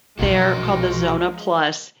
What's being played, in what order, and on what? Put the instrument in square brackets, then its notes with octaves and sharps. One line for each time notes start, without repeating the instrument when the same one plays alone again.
[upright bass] B1 F#2 [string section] F3 G#3 [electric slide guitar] F#4 D#5 F5 [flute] A#4